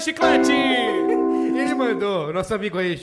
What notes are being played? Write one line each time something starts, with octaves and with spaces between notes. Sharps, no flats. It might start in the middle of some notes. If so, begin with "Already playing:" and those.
C4 E4 G4 F#5 C6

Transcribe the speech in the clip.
chiclete. Ele mandou, nosso amigo aí,